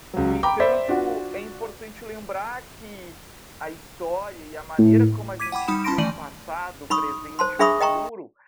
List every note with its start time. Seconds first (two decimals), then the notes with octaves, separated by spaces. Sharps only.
0.14 C#2 F#3
0.43 G5 A#5 B5 D6
0.60 C5 D5 E5 B5 B6
0.88 D4 F4 F#4
4.78 A2
5.40 D6 G#6 B6 D#7
5.52 F#5 G5 B5 D6
5.68 G3 D#4 B5 D#6 E7
5.84 C#4 A5 B5 C6 A#6 D7
5.98 D#3 E3 A3 D5 D#7 F#7
6.90 D#4 B5 C#6 D#6
7.39 C5 A5 C6
7.59 D4 G#4 E5 B5 C#6 D#6
7.81 D#5 G5 A#5 C#6